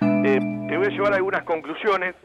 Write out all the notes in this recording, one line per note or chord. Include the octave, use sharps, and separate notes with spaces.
B2 G#3 B3 D4 E5 D7